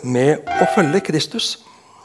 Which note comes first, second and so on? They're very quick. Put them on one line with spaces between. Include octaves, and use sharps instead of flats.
F5 G5 F#4 E5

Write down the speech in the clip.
med å følge Kristus.